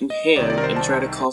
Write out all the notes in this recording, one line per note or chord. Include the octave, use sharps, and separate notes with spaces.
D#5
C2 C3 D#3 D5
D5
A#4
C5
A5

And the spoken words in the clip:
in hand and try to call